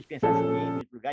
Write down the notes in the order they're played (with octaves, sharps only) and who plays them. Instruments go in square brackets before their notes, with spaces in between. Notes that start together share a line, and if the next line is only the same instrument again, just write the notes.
[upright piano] A#2 F3 C#4 A4